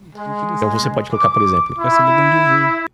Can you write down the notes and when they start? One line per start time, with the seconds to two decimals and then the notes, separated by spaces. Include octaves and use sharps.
0.13 G#3
1.12 D6
1.78 E4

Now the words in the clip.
Interessante. Então você pode colocar, por exemplo, Quer saber de onde veio.